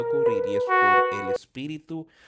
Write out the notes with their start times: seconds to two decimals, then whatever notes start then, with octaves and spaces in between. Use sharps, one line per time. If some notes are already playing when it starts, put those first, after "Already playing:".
Already playing: A#4
0.26 B4
0.69 F#4